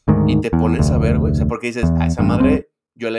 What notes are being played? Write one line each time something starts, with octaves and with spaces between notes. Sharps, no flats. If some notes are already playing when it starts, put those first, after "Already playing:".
D2 G#2 D#3
E2
F1 D2
E2
A1 G2
F1 C2 C4